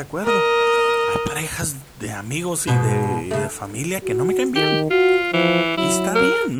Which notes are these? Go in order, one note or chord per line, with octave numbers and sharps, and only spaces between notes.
A#4 D#5
G#2 B2
C#3 A3
F#4
D#3 G4
F4 F#4
E3 F3
F#3 E4
A#4